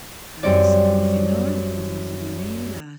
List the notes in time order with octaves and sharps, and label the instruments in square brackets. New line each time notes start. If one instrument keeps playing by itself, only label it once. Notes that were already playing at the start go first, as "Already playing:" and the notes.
[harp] F#2 G3 C4 C#5 D5